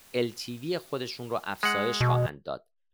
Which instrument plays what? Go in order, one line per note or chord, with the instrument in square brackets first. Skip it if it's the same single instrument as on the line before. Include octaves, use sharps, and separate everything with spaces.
[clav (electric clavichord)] G#3 F#5
[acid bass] B2